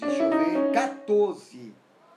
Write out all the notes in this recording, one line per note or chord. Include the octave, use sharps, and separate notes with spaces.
D4
C#4
E4
D#4
C#4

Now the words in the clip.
Deixa eu ver. 14.